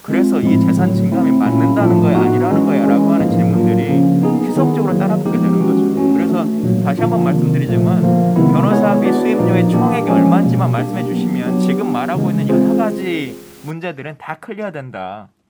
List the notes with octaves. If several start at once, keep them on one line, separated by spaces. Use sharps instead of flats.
G#3 C4 F4
A2 F3 G#3 C4 E4
D3 F#3 A3
A3 C4 E4
A#2 G3 A#3 C#4 E4
A2 F3 A3 D4 F4
B3 D#4 F#4
E3 G#3 C#4
E3 G#3 C#4
A2 F3 A#3 D#4
F#3 A#3 D4 F4
C#3 F3 A#3 C#4
B3 D#4 G#4
D#3 G3 B3 E4 G#4
D#3 F#3 A#3
F3 G#3 B3 D#4 G4
E3 G#3 C#4 F#4
E3 A3 C#4 F#4
E3 A3 D4
A#2 F#3 A#3
D3 F3 A#3 D4 F4
C3 D#3 G3
A#2 F3 A3
D3 F3 A#3
C3 D#3 G#3 B3 E4
G#3 B3 E4 G#4 C#5
B3 D4 F#4 B4 D5
A#2 F3 A#3 D#4
E3 G3 A#3 D4 G4
F3 G#3 C#4
B2 G3 A#3
A#3 D4 G4
F#3 B3 D4
F#3 B3 D4 G4
G3 B3 D4
C#3 E3 G#3
G#3 C4 F4 G#4 C5